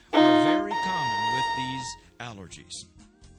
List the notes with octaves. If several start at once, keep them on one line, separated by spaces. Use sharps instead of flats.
D#4 F4
A#5